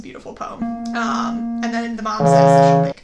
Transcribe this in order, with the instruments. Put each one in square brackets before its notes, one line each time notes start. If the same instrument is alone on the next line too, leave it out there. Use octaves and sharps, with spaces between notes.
[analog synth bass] A#3
[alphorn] C#3 [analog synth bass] E3